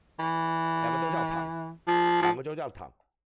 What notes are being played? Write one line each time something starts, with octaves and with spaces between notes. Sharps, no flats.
E3
F3
F3